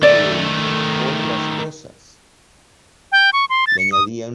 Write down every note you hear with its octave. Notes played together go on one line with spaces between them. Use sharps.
D#3 A3 D5
G5
C#6
C6
A6
C#7
D#6